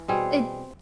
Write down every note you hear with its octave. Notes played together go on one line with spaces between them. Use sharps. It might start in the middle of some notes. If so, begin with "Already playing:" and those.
Already playing: E3
B2 G3 C4 G#4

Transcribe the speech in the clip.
哎、